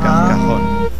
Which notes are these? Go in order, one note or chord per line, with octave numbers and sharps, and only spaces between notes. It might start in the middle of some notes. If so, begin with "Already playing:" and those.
Already playing: C3 F3 G#3
A#4
G2